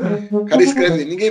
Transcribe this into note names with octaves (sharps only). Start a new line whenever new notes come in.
F#3
G#3
G#3
C4
C#4
C4
E3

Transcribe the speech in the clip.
É. O cara escreve, ninguém